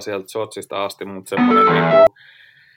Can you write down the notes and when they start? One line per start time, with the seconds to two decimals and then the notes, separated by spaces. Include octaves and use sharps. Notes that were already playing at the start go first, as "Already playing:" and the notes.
1.39 B3
1.51 A4
1.67 E2
1.91 E5